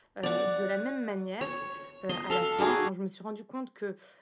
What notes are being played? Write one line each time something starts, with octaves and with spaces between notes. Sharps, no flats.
D5 F#5
C#5
D#5 C6
A4 F5 C6
D#4 F#4 G#4 D6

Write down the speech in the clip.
euh, de la même manière, euh, à la fin, quand je me suis rendu compte que